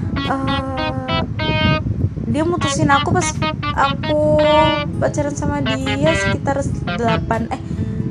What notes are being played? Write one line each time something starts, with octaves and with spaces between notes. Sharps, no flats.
C#4
C#4
D#4
E4
D#4
C#4
D4
D#4
D#4
D4
C#4
D#4
D#4
D4
A3
G#3
G3
F3
E3